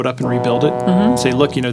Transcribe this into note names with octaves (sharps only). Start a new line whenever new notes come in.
F#1 B2
F#1
E2
F#1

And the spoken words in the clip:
it up and rebuild it and say, look, you know,